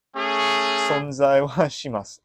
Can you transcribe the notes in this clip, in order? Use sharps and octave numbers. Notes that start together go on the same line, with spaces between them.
A3 C#4 G#4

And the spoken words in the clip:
存在はします。